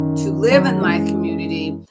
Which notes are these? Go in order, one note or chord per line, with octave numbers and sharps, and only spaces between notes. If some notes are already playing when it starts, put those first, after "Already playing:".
Already playing: F#2 D#3
F#3
F#2 E3 G#3
G#3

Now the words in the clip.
to live in my community.